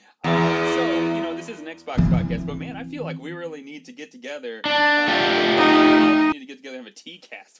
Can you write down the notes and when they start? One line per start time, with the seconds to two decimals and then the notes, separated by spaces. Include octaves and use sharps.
0.24 E2
1.97 E3 C4
4.65 D4
5.08 A3 F4 G4
5.57 D#4